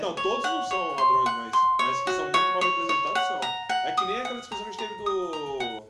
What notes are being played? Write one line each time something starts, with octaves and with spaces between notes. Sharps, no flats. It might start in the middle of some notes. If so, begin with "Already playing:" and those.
C#5
F#5
C#5
C6
F#5
C6
C#5
F#4
C#5
C#5
C#5
F#5
A#5
F#5
D#6
F#5
A#5
A#5
D#6
A#5
F#5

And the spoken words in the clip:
não, todos não são ladrões, mas, mas que são muito mal representados são. É que nem aquela discussão que a gente teve do